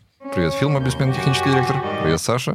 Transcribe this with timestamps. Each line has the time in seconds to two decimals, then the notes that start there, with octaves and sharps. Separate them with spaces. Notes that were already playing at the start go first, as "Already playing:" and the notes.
0.23 C#4
0.77 D#2 G6
1.08 F#2 F#4 G4 F#5 G#5
1.82 G#2 D#3 G3 D#5